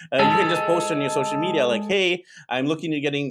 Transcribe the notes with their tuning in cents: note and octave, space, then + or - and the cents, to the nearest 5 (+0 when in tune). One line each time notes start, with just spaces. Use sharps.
G#3 +0 A4 +0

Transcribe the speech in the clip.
Uh, you can just post on your social media, like, "Hey, I'm looking to getting